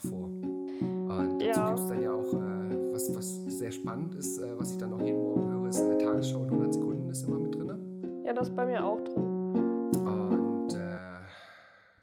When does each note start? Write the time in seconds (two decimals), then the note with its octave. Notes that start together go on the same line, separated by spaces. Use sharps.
0.04 F#3
0.43 C#4 F#4
0.81 F#3
1.18 C#4 F#4
1.56 F#3
1.95 C4 F#4
2.32 F#3
2.70 C4 F#4
3.09 F#3
3.46 C#4 F#4
3.84 F#3
4.22 C#4 F#4
4.60 F#3
4.98 C4 D#4 G#4
5.36 F#3
5.74 C4 D#4 G#4
6.13 C3
6.51 D#3 A#3 C#4 G#4
6.89 C3
7.27 D#3 A#3 C#4 G#4
7.64 F#3
8.03 C4 F4
8.41 F#3
8.79 C4 F4
9.17 F#3
9.54 A#3 C#4 F4
9.92 F#3
10.30 A#3 C#4 F4
10.68 F3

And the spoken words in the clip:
vor. Und dazu Ja. gibt es dann ja auch, äh, was, was sehr spannend ist, äh, was ich dann auch jeden Morgen höre, ist äh, Tagesschau in 100 Sekunden ist immer mit drin. Ja, das ist bei mir auch drin. Und äh, ja,